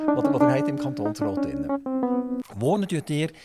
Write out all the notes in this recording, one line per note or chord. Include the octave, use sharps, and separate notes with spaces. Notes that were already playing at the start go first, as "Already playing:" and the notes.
Already playing: D#4
D4
C#4
D4
D#4
D4
C#4
C#4
C4
B3